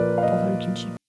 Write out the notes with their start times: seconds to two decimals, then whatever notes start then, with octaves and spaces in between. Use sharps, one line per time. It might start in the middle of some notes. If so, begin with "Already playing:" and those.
Already playing: A#2 F3 A#3 A#4 B4 D5
0.18 F5
0.23 A#3 D#5